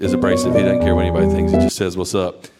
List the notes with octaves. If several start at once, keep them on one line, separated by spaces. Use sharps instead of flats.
B3 C5
D5
C#5
B2
D#5
D5
E2
G3
B3 E5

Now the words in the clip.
is abrasive. He doesn't care what anybody thinks. He just says, What's up?